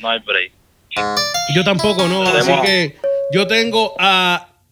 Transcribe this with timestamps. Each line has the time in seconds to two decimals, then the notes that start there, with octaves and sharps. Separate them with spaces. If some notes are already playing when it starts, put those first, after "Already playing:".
0.97 G#2
1.17 D5
1.34 F5
1.79 E4
1.99 C#4
2.26 F#3
2.66 A5
3.04 C#5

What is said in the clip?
No hay break. Yo tampoco, no. Así que yo tengo a